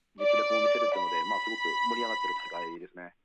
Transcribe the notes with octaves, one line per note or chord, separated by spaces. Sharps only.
D5
B5